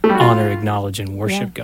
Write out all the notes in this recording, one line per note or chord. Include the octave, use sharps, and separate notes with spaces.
A3
G3
F#4
F4